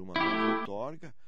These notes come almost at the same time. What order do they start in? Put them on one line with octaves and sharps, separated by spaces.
E4 G4 A3